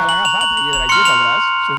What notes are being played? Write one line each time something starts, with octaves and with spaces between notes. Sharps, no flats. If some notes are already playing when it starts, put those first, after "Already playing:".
Already playing: A#5 C#6 F#6
F#7
F7
F#7
F#7
F7
C6 F6 C#7
F7